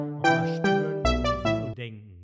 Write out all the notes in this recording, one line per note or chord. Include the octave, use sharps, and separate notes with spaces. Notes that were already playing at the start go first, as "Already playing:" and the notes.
Already playing: D3
E3 G5
G3 G5
B1 E5
D5
A2 E5